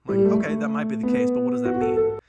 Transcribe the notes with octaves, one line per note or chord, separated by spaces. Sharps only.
G3
A3
A3
B3
F#4
A4
A4